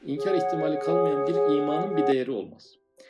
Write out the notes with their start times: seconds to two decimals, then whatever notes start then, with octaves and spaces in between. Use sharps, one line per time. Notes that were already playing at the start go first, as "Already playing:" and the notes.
0.16 G#4 C#5 F#5
0.72 G#4 C#5 F#5
1.31 G#4 C#5 F#5
1.87 G#4 C#5 F#5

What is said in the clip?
İnkar ihtimali kalmayan bir imanın bir değeri olmaz.